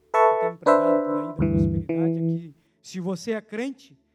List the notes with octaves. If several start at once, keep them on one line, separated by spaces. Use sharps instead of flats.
A4 B4 E5 A5 C#6
D4 B4 C5 E5
D2 G2 E3
E3